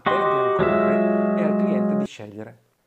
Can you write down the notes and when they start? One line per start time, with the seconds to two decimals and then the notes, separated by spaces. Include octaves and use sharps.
0.06 F#4 G4 D#5 C6
0.59 F#3 G#3 F4 E5